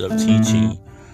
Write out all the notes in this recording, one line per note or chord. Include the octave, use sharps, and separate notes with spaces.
A3
A2
A2